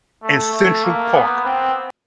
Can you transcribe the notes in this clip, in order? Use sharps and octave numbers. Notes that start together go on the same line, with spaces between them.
A3
A3
A#3
B3
C4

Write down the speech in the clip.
and Central Park.